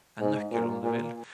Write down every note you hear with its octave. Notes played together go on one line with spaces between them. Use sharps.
G#2
A#2
A#2